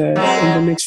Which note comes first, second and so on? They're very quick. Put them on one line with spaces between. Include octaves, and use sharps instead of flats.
F#3 G#3 C4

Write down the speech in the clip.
uh, in the next